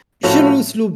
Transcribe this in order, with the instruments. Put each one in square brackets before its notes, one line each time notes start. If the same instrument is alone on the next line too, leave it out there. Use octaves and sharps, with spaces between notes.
[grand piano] A2 F3 A3 C#4 F#4